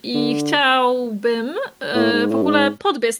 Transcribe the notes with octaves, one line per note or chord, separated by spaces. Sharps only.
D3
A2
G#2
A2
F#2
G#2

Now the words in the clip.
i chciałbym e, w ogóle podbiec